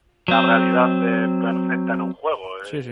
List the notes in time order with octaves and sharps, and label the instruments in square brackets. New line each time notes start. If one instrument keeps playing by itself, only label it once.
[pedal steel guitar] F#3 C4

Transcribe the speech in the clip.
la realidad eh, perfecta en un juego. eh, Sí, sí.